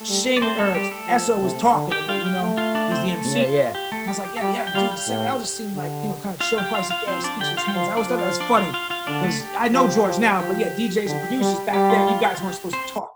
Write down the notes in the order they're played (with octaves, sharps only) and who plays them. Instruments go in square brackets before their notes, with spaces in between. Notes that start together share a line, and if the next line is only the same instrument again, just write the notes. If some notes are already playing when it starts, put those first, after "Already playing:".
Already playing: [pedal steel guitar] A3 A4
[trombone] G3
[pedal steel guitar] D5
[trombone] A3 [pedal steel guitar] C4 C5
[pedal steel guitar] A3 A4
[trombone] G3 [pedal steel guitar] G4
[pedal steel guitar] A3 A4
[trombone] F3
C3
D3
[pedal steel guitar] G4 G5
[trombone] G3 [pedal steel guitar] F4 F5
[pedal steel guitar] G4 G5
[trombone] A3
[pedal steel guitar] F4 F5
D4 D5
C4 C5
A3 A4
F4
G4
A3 A4
G4
G4
A4
[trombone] G3 [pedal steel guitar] G4
[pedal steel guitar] G4
G5
[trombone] G3 [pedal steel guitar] F4 F5
[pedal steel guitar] G4 G5
[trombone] A2
D3
[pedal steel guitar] F4 F5
G4 G5
F4 F5
F4 F5
[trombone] F3 [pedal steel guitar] C4 C5
[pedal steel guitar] D4 D5
[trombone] D3 [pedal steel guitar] G4 G5
[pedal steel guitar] F4 F5
G5
[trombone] F3 [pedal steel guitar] F4 F5
[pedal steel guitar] D4 D5
[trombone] F3
[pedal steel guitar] F4 F5
D4 D5
F4 F5
F4 F5
F4 F5
[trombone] D3 [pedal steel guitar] D4 D5
[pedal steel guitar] A3 A4
G4
[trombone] F3 [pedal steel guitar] G4
[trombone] F3
[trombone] F3 [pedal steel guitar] G4
[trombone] D3 [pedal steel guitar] G4
[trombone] G3
[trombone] G3 [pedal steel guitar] G4
[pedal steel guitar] F4
F4
G4
F4
G4
C4 C5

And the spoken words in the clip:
Shane or Eso was talking to me, you know, he's the MC. Yeah, yeah. I was like, yeah, yeah, dude, Seven L just seemed like, you know, kind of chill and quiet. He's like, yeah, he speaks with his hands. I always thought that was funny because I know George now, but yeah, DJs and producers back then, you guys weren't supposed to talk.